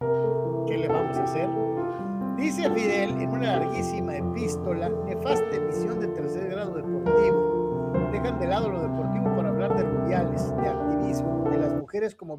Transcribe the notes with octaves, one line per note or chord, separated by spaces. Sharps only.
C3 A#4
A3
E3
A3
C3 A4
G4
A3 G4
E3
A3
F4
G3
C4
G3
F4 A4
F4
C3
C4
A3 G4
F2
F2
F2
D3
D3
A3
A3
A#3 A4
D3
F3
F3
D3
D3
F3
F3
D2 A#4
D2
F3
C3
D2 C5
C4
C4
D2
C3
G3
G3 A4
A#3
D2 A4
C3
D2
D2
A#3 G4
D4
C3
E3
D4 A4